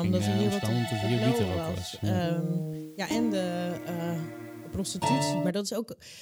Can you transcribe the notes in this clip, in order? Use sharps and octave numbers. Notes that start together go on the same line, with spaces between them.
E5 F#5 A5
D#3
A#2 D#4
D3 E5 A5 A#5